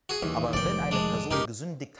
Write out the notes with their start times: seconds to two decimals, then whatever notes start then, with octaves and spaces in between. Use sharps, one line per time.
0.09 F#4 G#4
0.23 D#2 E3
0.53 F1 D#3 D5 G5
0.91 G#3 D4
1.31 F#2 C#3 D#4 G4 A#4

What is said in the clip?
Aber wenn eine Person gesündigt